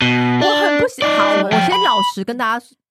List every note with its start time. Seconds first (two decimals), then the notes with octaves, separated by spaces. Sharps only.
0.02 B2
0.41 D4
1.02 D#4 D5
1.52 F3 G5
1.72 B5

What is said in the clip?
我很不喜。好，我先老实跟大家。